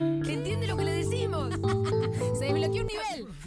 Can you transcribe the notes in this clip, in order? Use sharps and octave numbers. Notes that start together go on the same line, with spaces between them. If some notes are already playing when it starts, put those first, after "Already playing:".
Already playing: D3 E4
D3
G2
A4
D3 G4
G2
G4
G2
A2 G4
E3 A4
A2 B4
A2 G4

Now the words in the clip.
¿entiende lo que le decimos? Se desbloqueó un nivel.